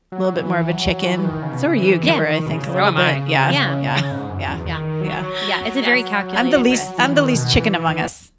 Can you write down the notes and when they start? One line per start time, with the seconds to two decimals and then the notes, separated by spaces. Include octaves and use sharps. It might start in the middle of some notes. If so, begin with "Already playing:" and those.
0.12 F#3
0.35 E3
0.72 F#3
1.07 E3
1.25 D#3
1.42 C#3
1.52 B2
1.61 C#3
1.78 E3
2.02 D#3
2.26 D#3
2.46 B2
2.50 C#3
3.93 C#3
4.12 G#2
4.30 F#2
4.48 E2
4.66 D#3
5.01 F#3
6.80 F#3
6.98 E3
7.11 E3
7.16 D#3
7.34 B2
7.52 E3